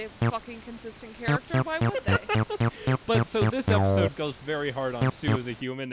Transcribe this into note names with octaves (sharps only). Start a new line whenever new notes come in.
A#2
D3
C3
A#2
G2
A2
A#2
C3
A#2
A2
G2
C3
A2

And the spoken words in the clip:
a fucking consistent character. Why would they? but so this episode goes very hard on Sue as a human